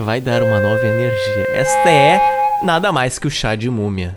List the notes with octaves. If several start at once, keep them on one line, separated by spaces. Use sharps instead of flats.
C5
G#5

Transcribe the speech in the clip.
vai dar uma nova energia. Esta é nada mais que o chá de múmia.